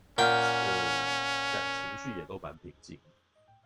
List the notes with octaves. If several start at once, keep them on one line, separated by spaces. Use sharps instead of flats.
A#2 C#4 F#5 G5 F6